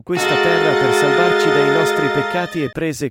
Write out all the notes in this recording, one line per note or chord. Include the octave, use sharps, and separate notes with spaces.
G#3 F#4 A4 D#5 F5 A#5 A6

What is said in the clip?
questa terra per salvarci dai nostri peccati e prese